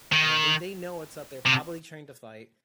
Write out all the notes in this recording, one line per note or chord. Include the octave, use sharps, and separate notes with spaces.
D#3
C3